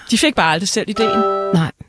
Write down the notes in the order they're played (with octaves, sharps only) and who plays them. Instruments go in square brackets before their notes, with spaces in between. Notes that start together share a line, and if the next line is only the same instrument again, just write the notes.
[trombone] G3 [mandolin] G4 E5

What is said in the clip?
De fik bare aldrig selv ideen. Nej.